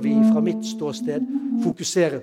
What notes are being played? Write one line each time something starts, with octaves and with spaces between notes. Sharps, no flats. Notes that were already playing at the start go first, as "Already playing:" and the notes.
A3
B3
C4
C#4
A#3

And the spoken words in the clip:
vi fra mitt ståsted fokusere